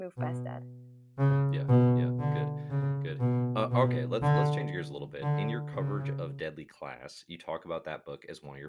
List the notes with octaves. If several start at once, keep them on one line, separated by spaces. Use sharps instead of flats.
B2
C#3
B2
D3
C#3
B2
B2
D3
D3
C#3